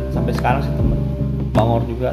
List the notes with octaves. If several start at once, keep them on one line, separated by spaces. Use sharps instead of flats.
C#3 E3 A3
C#3 E3 A3
C3 D#3 G#3 C#4
C3 D#3 G#3 C#4
A#2 G3 B3 D4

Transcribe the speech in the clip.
Sampai sekarang sih temen. Bangor juga.